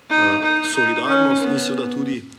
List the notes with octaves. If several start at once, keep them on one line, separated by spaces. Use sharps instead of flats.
D#4
D#4
D#4
C#4
B3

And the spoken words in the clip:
solidarnost in seveda tudi